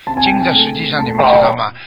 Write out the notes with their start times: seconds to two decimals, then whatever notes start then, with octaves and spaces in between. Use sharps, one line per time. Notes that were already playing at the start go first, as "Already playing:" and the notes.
0.07 C3 A5
0.17 G#5
0.26 G5
0.36 G#5
0.53 A3
0.99 A3 A5
1.23 G5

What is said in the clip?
金的实际上你们知道吗？